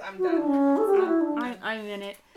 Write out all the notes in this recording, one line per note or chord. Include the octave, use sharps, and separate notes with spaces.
F#4
E4
D4
C#4
A4
G4
F#4
E4
D4